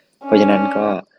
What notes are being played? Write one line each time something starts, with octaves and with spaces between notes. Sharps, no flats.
C#4 D4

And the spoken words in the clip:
เพราะฉะนั้นก็